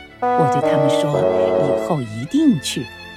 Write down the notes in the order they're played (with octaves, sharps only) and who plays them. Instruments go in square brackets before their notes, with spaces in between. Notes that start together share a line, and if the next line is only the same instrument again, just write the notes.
[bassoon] B3
[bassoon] D#3 [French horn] D4
[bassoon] F#2 [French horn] A2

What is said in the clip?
我对他们说：“以后一定去。”